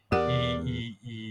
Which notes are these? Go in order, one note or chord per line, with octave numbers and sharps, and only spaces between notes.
E2 G4 A#4 D5 F#5